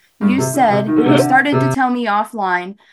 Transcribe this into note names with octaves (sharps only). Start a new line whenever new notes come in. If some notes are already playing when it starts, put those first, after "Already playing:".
G2
C3
D3
C3
D#3
D3
C3
D3
C3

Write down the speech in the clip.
You said mm-hmm. you started to tell me offline